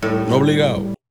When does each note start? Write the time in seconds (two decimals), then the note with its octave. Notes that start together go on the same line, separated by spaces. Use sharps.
0.02 A2 G3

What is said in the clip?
No obligado.